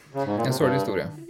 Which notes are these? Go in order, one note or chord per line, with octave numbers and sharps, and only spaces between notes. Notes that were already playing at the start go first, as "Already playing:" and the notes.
C#3
G#2
A#2
C3
G2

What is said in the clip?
En sorglig historia.